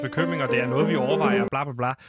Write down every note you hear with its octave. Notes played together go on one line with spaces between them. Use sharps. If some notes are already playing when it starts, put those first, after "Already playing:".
Already playing: D4
C4
A#3
G#3
G3
G#3
G3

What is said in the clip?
bekymringer, det er noget, vi overvejer, bla bla bla.